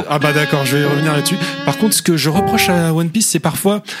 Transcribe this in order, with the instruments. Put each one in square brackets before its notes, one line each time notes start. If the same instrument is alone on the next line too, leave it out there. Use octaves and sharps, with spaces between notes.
[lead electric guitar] C#4 [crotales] G#6
[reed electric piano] D#3 F3
[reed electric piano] E2 A2 G3 [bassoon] G4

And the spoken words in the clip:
Je- ah bah d'accord, je vais y revenir là-dessus. Par contre, ce que je reproche à One Piece, c'est parfois